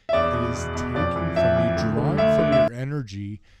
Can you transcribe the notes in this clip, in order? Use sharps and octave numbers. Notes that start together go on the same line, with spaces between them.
E5
E2 D5
B2
E2
B2
F2 D5
E3
F2 E5
E3
D2
D3
D2 E5
D3
E5